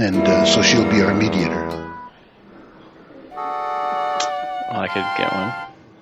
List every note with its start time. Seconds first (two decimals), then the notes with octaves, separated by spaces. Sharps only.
0.12 E2 G3 A3 A#3 E4 F4
1.39 B3 B5
1.71 B4 G#5
3.36 F#4 G#4 A4 D5 F#5
4.88 F5 G5 A5 C6 F6